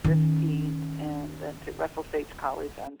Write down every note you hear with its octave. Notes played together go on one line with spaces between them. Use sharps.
D#3 C#4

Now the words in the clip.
15th, and then to Russell Sage College on